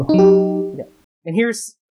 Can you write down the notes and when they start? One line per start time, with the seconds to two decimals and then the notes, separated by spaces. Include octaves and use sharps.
0.09 D#4
0.14 F#3
0.18 G4